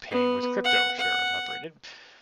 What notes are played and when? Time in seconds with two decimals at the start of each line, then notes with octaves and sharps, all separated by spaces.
0.11 B3
0.64 F#5
0.99 F#5